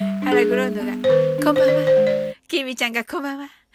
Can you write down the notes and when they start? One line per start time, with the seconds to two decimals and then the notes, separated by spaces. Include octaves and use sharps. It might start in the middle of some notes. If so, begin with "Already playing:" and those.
Already playing: G3
0.22 D4
0.32 G#4
0.51 G3
0.80 B3
1.04 C5
1.09 D#3 B4
1.38 D4
1.56 C5
1.68 D#3 D5
1.87 C5
1.97 G#3
2.07 D5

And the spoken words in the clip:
腹黒いのが、こんばんは。キミちゃんがこんばんは。